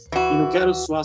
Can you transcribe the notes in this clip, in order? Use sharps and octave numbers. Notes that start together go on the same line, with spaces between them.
E3 F#4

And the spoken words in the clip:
e não quero soar